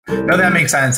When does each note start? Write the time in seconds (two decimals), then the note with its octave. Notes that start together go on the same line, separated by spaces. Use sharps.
0.08 C2 C3 G3 C4
0.43 G3 C4